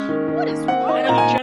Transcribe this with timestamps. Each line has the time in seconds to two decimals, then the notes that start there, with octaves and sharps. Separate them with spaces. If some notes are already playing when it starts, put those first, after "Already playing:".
Already playing: G#3 C#4
0.09 D#3
0.28 D#3
0.48 A#3
0.68 C4 F#5
0.89 D#4
1.09 A#2 A#5
1.18 G#5